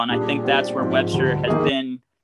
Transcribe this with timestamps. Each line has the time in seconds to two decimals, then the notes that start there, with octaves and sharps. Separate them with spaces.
0.09 A#2 G3 D4 G#4
0.44 G3 C4 G4 D5
0.78 G#2 F3 G#3 C4 F4
1.13 D2 D3 G3
1.48 D#3 A#3 D#4 G#4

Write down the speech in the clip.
And I think that's where Webster has been